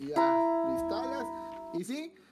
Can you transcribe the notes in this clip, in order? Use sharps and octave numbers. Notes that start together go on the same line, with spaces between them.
E4 A#5